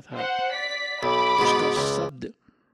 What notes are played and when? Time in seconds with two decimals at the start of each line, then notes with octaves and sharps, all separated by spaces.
0.13 C5 F#5
0.54 D5 B6
1.03 B1 B5 D6
1.39 G#2 B2
1.76 C#2